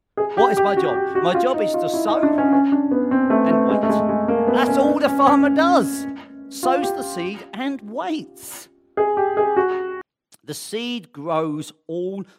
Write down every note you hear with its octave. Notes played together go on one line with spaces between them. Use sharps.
G#4
G4
G4
F#4
G4
F#4
F4
D#4
F4
E4
D#4
D4
C#4
C#4
D4
B3
C4
A3
A3
G#3
A3
G#3
G#3
A#3
B3
C#4
C#4
C#4
F4
G4
G#4
G4
G#4
F#4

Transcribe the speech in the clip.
what is my job? My job is to sow and wait. That's all the farmer does sows the seed and waits. The seed grows all